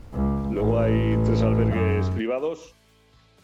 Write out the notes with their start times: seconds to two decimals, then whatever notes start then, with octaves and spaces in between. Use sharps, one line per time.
0.13 C#2
0.57 A1
1.73 F#2